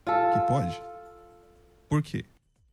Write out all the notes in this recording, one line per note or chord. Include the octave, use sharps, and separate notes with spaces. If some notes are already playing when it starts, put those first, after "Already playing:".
F4 A4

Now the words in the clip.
que pode. Por quê?